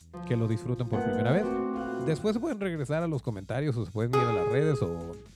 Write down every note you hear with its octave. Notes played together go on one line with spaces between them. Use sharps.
F3
A#2 A3 B3 F#5
C4 D4 F#4
A2 F4 F5 F#6
G#4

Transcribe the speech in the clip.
que lo disfruten por primera vez. Después pueden regresar a los comentarios o se pueden ir a las redes o